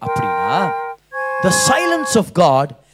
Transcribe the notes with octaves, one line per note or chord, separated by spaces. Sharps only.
A#4 G5 C6
C5 G#5 C#6 G#6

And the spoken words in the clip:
அப்படின்னா the silence of God